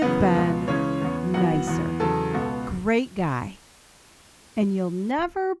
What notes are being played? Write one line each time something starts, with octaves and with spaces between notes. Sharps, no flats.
F#2 C#3 E3 B3 B4
C#2 B2 B3
C#2 C#3 E3 C#4 C#5
E2 E3 B3
F#2 E3 B3 F#4 F#5
E2 E3 B3
E2 C#3 F#3 A4 A5
C#2 B2 B3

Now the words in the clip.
have been nicer. Great guy. And you'll never